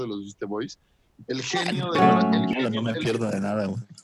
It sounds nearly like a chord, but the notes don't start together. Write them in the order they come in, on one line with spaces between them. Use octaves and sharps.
C#4 F#3 A3